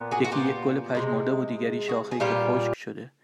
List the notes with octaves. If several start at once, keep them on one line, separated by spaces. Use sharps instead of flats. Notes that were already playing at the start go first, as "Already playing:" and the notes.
Already playing: A#2 B3
F#4 G#4
F#4
F4 G4
C3 D#3 G#3
F#4 G#4
G#4
A#2 G3 B3 F4 G4